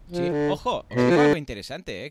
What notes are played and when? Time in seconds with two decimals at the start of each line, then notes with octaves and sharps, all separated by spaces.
0.10 F3
0.32 D3
0.95 B2
1.10 F3
1.16 D3